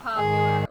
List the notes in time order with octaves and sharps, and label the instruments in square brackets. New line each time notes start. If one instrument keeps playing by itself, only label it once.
[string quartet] G#2 D#3 G#4